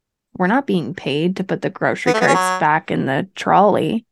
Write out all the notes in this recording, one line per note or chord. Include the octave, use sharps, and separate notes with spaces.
B3
A3
B3
C#4
F#3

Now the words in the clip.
We're not being paid to put the grocery carts back in the trolley,